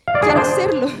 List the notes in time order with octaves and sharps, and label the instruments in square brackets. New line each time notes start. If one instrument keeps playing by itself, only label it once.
[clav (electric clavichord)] F5
D5
G#4
D4
C5